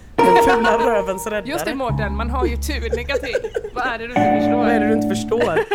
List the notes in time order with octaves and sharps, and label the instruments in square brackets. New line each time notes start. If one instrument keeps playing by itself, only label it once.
[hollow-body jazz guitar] A#4
[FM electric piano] C#2
[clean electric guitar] A2 D4 D5 F#5